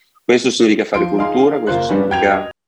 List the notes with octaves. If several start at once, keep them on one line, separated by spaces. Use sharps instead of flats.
F3 C6 D7
D#4 G#4 F5 C6
F#1 A#3 F4 C5 F#6
G2 G3 B3 C#4
F#2 G5 G#6 F7
D#5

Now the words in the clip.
Questo significa fare cultura, questo significa